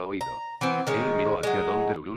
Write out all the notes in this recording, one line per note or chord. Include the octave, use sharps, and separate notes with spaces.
A#5
E3 B3 C4
D#3 G#3 C#4
F#3 G#3